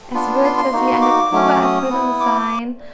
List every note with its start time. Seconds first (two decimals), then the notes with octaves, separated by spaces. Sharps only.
0.14 B3 D4 F4
0.44 C6
0.58 C6
0.72 A#3 D#4 F#4
1.02 D6
1.32 F#3 A3 C#4
1.62 D#6
1.90 B3 E4
2.20 D6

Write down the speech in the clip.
Es wird für sie eine pure Erfüllung sein,